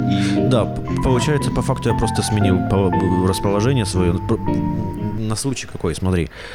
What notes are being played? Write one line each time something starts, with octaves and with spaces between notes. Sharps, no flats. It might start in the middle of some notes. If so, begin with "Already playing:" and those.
Already playing: B2 G#3 B3 D#4 F5
B2 G3 A#3 D#4
C2 C3 F3 C6
B5
A#5
B5
C2 C3 F3 G#3 B3
F2 C3 F3 A3 A5
G5
F#5
F#5
A2 F#3 A3 C4 F5
F5
G#2 E3 G3 A#3 A5
G#1 G2 E3
G#1 G2 E3
F#2 D3 F3 A3 D4 A#5
A2 E3 G#3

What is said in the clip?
И... Да, получается, по факту я просто сменил расположение свое. На случай какой, смотри.